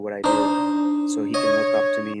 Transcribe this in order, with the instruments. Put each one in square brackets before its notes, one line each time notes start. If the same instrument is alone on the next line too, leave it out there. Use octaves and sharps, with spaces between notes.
[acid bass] D4 [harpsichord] D#4 C5
[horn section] C#5 [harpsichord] D#5